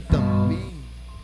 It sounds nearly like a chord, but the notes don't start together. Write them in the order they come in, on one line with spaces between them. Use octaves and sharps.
E2 B2 G2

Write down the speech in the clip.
também.